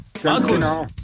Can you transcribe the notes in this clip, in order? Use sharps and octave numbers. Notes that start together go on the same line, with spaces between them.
A2 E3 G3 B3 D#4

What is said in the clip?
Ganz Markus, genau.